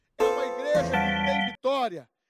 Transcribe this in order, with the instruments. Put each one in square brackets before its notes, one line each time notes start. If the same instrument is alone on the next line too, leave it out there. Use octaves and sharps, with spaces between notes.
[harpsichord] B3 C4 F4 [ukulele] A4
[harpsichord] E2 C#3 F3
[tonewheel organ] G3 [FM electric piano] F5 F#5 A5